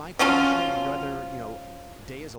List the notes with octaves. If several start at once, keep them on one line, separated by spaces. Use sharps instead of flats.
F3 F#3 C#4 F4